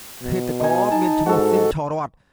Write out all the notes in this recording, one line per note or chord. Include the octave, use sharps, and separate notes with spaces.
B2
D#4 G#5
D#4 A5
G#2 F#4 A4